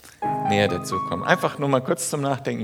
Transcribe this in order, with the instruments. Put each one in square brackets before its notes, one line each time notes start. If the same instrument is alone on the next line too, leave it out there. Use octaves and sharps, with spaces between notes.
[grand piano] C3 D#3 G#3 [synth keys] G#5
[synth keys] G5
D#6
C#6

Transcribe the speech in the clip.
näher dazu kommen. Einfach nur mal kurz zum Nachdenken.